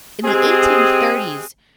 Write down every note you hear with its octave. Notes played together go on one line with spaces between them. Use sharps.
G#3 C4 G4 G#4